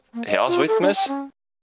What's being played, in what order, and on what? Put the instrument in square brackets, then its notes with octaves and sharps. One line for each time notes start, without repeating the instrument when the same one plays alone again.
[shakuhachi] A#3
D#5
F4
A4
D4
G5
C#4